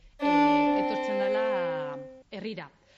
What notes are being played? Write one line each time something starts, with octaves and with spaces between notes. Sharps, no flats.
D4
C4